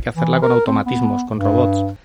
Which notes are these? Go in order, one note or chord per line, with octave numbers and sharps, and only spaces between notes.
E3
A#4
C4
B3
G2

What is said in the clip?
que hacerla con automatismos, con robots,